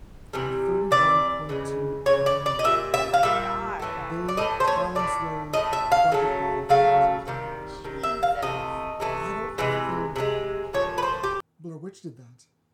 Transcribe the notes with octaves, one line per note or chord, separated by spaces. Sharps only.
C3 E3 G3
C3 E3 D5
C#3 E3 G#3
C#3 E3 C#5
D5
D5
D#5
A#2 G3 E5
E5
F5
A#2 G3 E5
A2 E3 A3
D5
A2 E3 A3 D#5
C5
C#5
A2 F#3 A3 D5
A2 F#3 A3 D#5
E5
F5
C#3 F#3 A3
C#3 F#3 A3 F5
C3 D#3 G3
C3 D#3
E5
F5
C3 E3 A3 D#5
C3 E3 A3
C3 E3 G#3
C3 E3 G#3
A#2 F3 A3 C#5
B4
C5
G4